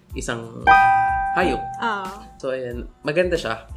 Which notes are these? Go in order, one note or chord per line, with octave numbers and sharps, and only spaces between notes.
G5 B5 D#6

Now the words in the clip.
isang ah, hayop. Ah. So, ayan, maganda siya.